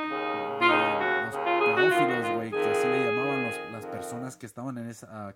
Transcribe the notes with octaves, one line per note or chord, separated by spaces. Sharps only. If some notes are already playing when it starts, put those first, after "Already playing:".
Already playing: D#4
D#2 C#3
F4
D#2 C#3 D#4
F#4
D#2 C#3
F4
G#4
F#4
F2 D#3 F4
F#4
F4
F2 D#3 G#4
F2 D#3
F2 D#3